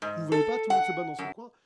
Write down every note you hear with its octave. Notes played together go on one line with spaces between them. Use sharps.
G#2
A4
F#5
F#2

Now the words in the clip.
vous voyez pas, tout le monde se bat dans son coin.